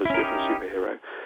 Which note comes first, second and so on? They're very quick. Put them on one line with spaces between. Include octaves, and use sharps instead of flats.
E4 C#4 A#4 D#4 G4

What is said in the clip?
a different superhero.